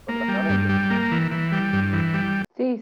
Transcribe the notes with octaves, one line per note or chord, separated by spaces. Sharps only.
A#3
G3
G2
G3
A#3
E3
E3
G3
G2
E3
G3